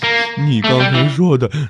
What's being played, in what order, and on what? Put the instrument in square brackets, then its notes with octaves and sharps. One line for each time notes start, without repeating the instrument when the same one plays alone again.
[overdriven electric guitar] A#3
A3
G3
E3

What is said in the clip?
你刚才说的